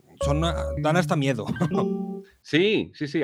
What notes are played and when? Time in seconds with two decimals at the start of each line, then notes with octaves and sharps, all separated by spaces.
0.21 D2 C#5
0.77 D3
1.56 D3 G6
1.71 F#3 G3 A3 G4